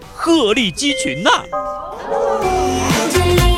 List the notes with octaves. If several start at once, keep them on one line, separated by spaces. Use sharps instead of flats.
D#7
C5 C7 G7
D5 G5 C6 D#6
A4 A#4 C#5 E5 G5 G#5
F#4 F#5 D7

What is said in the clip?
鹤立鸡群呐！